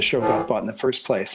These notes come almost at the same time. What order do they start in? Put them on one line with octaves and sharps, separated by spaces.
A2 F3 E3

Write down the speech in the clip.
show got bought in the first place.